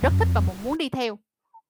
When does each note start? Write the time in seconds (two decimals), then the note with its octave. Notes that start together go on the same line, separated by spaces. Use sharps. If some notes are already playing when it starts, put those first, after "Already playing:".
0.02 E2
0.11 F#2
0.19 F2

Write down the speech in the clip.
rất thích và mình muốn đi theo.